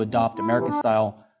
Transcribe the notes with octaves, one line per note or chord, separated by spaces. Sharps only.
F2
E4
C3 E3
D4